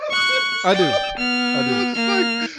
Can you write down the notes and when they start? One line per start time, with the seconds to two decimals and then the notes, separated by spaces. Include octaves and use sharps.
0.10 C#6 F#6
0.71 D5 G5
1.18 B3 F6
1.94 A#3 F6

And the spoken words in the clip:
I do. I do. was just like,